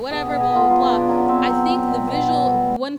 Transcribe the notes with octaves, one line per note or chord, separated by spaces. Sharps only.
B2 G#4
B2 G4
G#4
B2
F4
F#3 F4
B2 D4
F#3 C#4
B2 C4
F#3
F#3
B2
B2
B2
G3